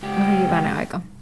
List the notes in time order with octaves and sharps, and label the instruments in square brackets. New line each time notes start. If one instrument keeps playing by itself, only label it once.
[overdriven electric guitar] C#2 G4